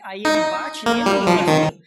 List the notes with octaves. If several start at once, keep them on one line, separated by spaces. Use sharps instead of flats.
D#4
A#3
G3
F3
D#3